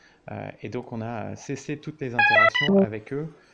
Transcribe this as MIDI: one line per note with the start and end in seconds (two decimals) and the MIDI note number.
2.19 2.35 80
2.36 2.48 76
2.55 2.67 83
2.68 2.84 55